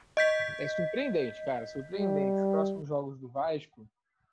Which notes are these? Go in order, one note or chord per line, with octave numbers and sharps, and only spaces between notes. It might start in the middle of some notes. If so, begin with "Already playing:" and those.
D#5 G6 B6
G3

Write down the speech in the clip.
é surpreendente, cara, surpreendente. Os próximos jogos do Vasco,